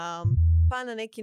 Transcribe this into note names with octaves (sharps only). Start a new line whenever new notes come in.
G#2
B2
E2